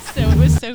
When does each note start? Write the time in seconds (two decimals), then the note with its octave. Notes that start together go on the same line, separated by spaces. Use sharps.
0.17 F1 D#2 C#3
0.34 D#3